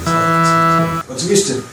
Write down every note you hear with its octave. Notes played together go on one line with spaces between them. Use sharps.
E3